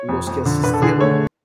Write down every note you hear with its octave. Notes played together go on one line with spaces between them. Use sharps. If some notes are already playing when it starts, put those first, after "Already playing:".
Already playing: C#5
F2
F2
D3
D3 B4
A4
D3 G#4
A3 C#5